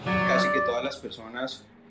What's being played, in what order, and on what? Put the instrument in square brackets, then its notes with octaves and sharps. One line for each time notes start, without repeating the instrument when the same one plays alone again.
[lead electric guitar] F#3 [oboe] D5